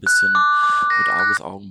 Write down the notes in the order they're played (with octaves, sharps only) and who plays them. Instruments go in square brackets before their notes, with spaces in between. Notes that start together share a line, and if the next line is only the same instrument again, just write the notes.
[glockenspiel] F#6
D6
D6
A#6
F#6